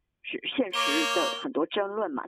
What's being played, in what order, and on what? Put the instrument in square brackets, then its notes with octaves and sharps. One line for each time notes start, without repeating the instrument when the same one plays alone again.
[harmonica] A#3 C#5 [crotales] D6 G7